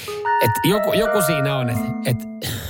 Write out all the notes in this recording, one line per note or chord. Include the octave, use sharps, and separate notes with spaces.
G#4
A#5 F#6 A6 A#6
D#5 E5 E6
A#4 D#5 F5 D6 F#6
B3
A3 C7